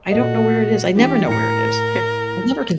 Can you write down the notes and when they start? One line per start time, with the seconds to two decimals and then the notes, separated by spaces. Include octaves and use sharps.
0.11 A#2 F#4 A4 D#5
0.96 E3 D4 G4
1.28 A2 A#4 C#7